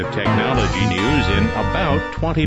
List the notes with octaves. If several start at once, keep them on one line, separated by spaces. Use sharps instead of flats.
A#2 C#3
C3 D#3 E3 A3 B3 C4
B3
B3 D4 A#4 A5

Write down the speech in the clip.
of technology news in about 20